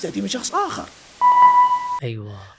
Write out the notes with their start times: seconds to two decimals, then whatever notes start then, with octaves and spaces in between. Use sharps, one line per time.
1.21 B5
1.32 B5
1.42 B5